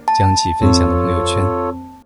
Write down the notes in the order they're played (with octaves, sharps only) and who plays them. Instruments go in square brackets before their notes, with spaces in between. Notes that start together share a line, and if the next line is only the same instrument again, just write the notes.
[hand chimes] A5
[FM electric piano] F2 C4 [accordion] F4 A4 C#5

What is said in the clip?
将其分享到朋友圈。